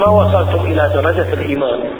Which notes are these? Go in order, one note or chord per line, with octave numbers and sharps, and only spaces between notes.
F#2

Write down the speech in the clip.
ما وصلتم إلى درجة الإيمان؟